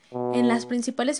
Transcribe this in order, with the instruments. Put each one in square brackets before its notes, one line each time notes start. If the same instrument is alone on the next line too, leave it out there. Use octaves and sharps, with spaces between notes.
[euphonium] B2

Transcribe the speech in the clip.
En las principales